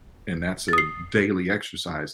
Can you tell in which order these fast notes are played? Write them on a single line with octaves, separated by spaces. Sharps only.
A6 D#6 C7